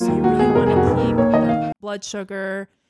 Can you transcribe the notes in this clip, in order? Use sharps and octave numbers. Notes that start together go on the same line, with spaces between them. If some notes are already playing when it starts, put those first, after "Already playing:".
Already playing: F#3 A#3 F4
D#2
A#2 F#4
B3 G#4
G#4
F1 A#4
F2 G#4
F#4
B1 B4
A#4
A#2
A#3 C#5
D#3 D#5
F5